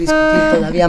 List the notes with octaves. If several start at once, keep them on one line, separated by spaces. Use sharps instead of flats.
D#4